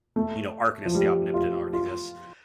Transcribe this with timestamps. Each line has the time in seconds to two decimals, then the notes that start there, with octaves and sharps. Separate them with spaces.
0.16 A3
0.85 F3
0.95 G3
1.34 F4
1.73 F4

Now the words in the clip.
You know, Arcanis the Omnipotent already exists.